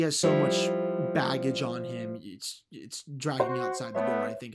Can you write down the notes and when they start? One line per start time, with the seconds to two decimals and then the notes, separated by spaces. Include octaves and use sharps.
0.23 F3 G3 E4
3.40 F#4 C5
3.95 A3 B3 B4 C#5 E5